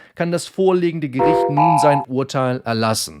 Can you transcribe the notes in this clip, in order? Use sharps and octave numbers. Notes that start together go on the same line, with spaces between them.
F4 G4 B4 F5 A#5
F5 G#5 A5 B5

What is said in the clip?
kann das vorliegende Gericht nun sein Urteil erlassen.